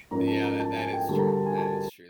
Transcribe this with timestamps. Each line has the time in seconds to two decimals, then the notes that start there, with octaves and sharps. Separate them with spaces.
0.11 G#2 F3 A#3 C#4 A#5
0.27 A5
0.44 A#5
0.60 A5
0.76 G#5
0.93 G5
1.09 D3 G3 A#3 A5
1.18 A#5
1.27 A5
1.46 G#5
1.58 A5